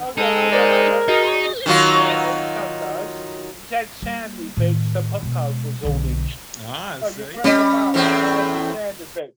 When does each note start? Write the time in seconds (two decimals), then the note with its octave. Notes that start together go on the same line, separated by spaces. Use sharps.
0.18 G#3 D#4 A4
0.52 G#4 A#4 C5 D5
1.08 D#4 F#4 G#4 D#5
1.66 D#3 F#3 F4
4.02 G3 A#3
4.57 A2 D#3
5.23 B2 G#3
5.83 B1 D3
7.44 G3 C#4 D#5
7.94 E2 A2 C4